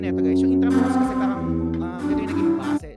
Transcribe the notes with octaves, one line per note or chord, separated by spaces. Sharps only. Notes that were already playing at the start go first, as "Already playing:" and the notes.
Already playing: F#2
C4
B3
C4
E2
F#2 D4
D4
G2 E4
D4